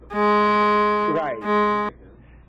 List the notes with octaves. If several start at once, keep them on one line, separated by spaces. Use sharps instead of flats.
G#3
G#3